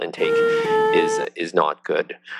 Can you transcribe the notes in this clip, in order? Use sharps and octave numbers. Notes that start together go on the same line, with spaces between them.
A#4
A4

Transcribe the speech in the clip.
intake is is not good.